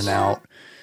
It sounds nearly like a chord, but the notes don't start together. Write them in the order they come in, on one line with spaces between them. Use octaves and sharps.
A3 E3 F#4 F4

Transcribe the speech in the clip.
and out.